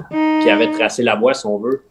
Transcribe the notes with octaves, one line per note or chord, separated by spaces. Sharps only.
D#4